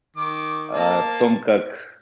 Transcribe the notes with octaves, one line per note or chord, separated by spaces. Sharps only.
D#3 D6
A#3 A5